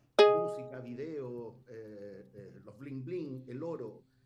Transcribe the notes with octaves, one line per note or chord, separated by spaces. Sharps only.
G#4 D#5